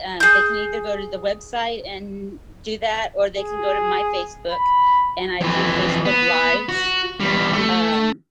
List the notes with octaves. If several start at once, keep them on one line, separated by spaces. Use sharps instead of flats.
G#4 G6
G#4
B5
F2 E3
B3
F#4
E2 G3
A3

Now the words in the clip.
um, they can either go to the website and do that, or they can go to my Facebook, and I do Facebook Lives. Hmm. Um,